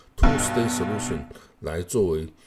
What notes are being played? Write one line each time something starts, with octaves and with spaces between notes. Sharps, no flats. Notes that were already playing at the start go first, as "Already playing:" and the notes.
B1 G2 B2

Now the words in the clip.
two-state solution 来作为